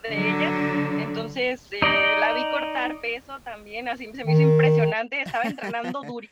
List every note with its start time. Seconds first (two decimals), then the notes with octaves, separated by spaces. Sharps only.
0.12 D3 F#3
1.82 D#4 D5 D#5
4.26 D#3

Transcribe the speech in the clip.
de ella. Entonces, eh, la vi cortar peso también, así se me hizo impresionante, estaba entrenando